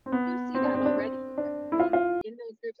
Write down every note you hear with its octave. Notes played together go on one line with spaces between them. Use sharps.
C4
B3
C4
D4
C4
D4
C4
D4
E4
F4
F4